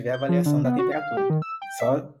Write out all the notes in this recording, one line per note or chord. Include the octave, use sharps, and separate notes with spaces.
G6
F3
D3
B3
F#4
F5
G4
D#3
E6
G5
E5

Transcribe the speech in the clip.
ver a avaliação da temperatura. Só